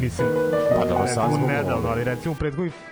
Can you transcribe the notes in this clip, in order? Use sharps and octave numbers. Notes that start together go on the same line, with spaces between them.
D#3 A#3 B4
B4
D5
D5
B2 A#3 D#5
F#5
D3 F3 B3 G#5
D#3 G#3 B3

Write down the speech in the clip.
mislim, Pa dobro, sad zbog nedavno, ali recimo u prethodnih